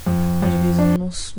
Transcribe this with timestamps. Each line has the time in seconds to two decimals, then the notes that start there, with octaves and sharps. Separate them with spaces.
0.07 F2
0.42 F2
0.79 D4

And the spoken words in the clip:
às vezes num,